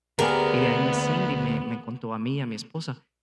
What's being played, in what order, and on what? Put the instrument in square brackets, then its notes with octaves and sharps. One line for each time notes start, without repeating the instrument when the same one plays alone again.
[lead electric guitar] D2 D5 [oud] A#3 G4 G#4 [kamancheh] B3 [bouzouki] A#4